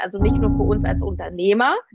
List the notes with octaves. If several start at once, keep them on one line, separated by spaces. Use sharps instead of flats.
D#1 G#1 E2 C#4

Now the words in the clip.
Also nicht nur für uns als Unternehmer,